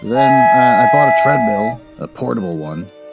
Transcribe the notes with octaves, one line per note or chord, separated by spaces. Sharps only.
E5 G#5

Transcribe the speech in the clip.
Then uh, I bought a treadmill, a portable one,